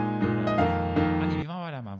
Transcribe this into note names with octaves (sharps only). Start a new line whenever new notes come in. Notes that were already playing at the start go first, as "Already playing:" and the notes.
Already playing: A#2 G#3 D#4 G#5
A#2 G#3 D#4
D#5
F2 D#3 A#3 D#4 F5
F2 D#3 A#3 D#4